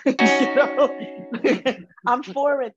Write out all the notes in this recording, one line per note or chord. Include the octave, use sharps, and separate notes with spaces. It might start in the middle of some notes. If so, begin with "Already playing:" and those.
C#4 D#4 F#4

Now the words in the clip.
you know, I'm for it.